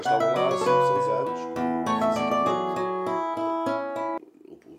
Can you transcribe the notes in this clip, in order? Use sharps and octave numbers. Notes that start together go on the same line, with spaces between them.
C#3 F#5
E5
F#3 D5
C#5
A4
C#3 B4
C#3
E2
E2
A3 C#5
E5
E2 D5
D5
F#3 G#4
F#3
E4
E4
C#4
E4